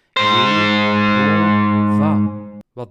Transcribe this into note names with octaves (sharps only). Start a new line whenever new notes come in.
G#2 C5